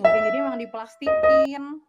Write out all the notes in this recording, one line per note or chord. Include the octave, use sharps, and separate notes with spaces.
E5
D#5
D#5